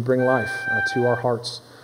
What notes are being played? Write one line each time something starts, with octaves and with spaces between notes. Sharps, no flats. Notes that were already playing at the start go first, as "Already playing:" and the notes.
G5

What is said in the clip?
bring life uh, to our hearts